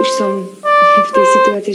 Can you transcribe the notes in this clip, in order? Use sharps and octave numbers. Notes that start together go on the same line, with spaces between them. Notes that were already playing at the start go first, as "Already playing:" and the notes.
Already playing: C5
D5
C5